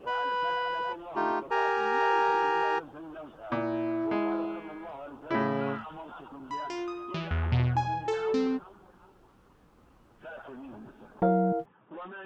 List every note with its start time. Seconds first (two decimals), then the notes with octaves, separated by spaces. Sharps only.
0.07 B4 B5
1.16 A3 D#4 F4 G4
1.51 G4 A#4 G#5 A#5
3.52 A#2 E4
4.11 G#3
5.31 A2 C#3 E4
6.51 B5
6.70 F4
6.88 D#6
7.14 E3
7.31 E2
7.52 B2
7.77 G#5
8.08 A4
8.34 C4
11.22 F#3 E4 A#4 F5